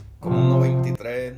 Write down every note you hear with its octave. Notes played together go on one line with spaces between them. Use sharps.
C3 F3